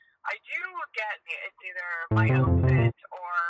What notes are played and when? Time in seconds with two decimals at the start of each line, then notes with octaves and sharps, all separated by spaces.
2.11 A2
2.29 C3
2.46 F2
2.63 C3
2.78 A#2